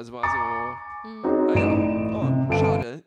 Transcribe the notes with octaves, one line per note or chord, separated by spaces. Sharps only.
G#5 A#5 C#6 D6 A6 C#7
C4 D#4 F#4 G#4 C5 C#5
A1 A2 D#4 D5 D7 E7
C3
G1 A4 F5 D7